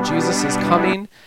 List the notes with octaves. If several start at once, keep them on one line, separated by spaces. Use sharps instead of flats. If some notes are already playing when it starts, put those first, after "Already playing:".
Already playing: B2 G3 B3 D4
E4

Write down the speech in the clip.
Jesus is coming